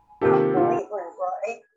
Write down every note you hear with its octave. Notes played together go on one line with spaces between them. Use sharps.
C3 D#3 A#3 F4 G4 A4
F4